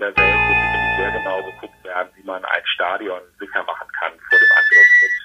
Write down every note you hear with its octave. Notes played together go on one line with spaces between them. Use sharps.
A#1 G#4 A5
A6
B6